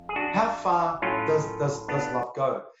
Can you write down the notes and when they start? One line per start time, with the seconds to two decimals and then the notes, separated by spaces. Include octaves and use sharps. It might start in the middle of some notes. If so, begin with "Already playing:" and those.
Already playing: F2
0.09 G#4
0.16 D4 F#4
1.02 A2 F#3 C#4 F4
1.88 B3 D4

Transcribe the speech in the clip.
How far does, does, does love go?